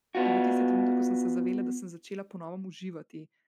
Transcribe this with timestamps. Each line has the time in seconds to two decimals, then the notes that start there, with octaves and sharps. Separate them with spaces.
0.15 B3 F4 F#4